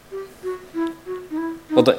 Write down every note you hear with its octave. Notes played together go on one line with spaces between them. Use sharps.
G4
F#4
E4
F#4
D#4
E4
D#4